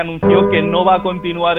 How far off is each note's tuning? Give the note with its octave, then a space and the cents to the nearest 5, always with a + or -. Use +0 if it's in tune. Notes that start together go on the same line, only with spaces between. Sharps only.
G3 +40 B4 +0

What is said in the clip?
anunció que no va a continuar